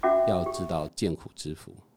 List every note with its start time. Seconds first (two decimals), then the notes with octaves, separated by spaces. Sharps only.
0.03 C#4 F#4 E5 F#5 D6
0.46 G4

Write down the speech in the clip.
要知道见苦知福，